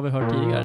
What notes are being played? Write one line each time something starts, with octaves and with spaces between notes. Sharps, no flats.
A#2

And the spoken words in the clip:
vi hört tidigare.